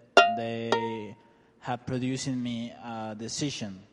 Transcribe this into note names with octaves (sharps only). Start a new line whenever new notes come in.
D#5 F5
A#4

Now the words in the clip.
they have produced in me a decision?